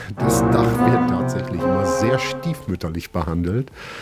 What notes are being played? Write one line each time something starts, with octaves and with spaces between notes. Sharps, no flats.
C2 F#2 A#2
B1 F2 B3
C3
C#3 C4